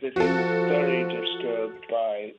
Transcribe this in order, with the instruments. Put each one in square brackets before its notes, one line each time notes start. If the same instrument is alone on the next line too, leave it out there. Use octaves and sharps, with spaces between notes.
[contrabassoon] F3 [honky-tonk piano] F#4 A4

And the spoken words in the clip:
that he was very disturbed by